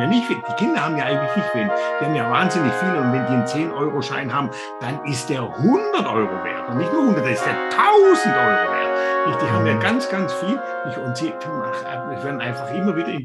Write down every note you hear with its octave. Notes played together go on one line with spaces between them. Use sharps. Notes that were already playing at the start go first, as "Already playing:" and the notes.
Already playing: F#4 A#4 F5
D#4 A#4 F5
F4 G#4 D#5
A#3 F4 A#4 F5
D#4 G#4 C5 F#5
C4 F#4 A#4 D#5 F#5
A#3 C#4 G#4
D#4 G#4 C5
A#3 D#4 F#4
F#4 C#5 F5
C4 D#4 F#4 C#5
D#4 G#4 C5
C4 D#4 F#4 C#5 F5
D#4 G#4 D#5 F#5
A#3 C#4 F#4 C#5
G#3 D#4 A#4 C#5
C4 F#4 C#5
A#3 F4 C5 F5
G#3 C4 F4 C5
C4 F4 C5 F5
C#4 G#4 C#5 F5